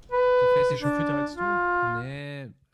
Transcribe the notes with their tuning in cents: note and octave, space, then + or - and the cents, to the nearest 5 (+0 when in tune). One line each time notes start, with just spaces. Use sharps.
B4 +20
D4 -5
F4 +15